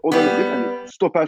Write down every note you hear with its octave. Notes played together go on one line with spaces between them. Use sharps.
G3 B3